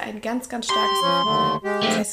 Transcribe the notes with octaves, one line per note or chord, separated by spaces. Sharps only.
G4 C6
F3 C#4
D#2 D3 A3
G#3 G4
A3 C4